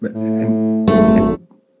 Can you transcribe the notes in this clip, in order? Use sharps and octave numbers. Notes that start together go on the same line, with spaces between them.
A2
G#1 A3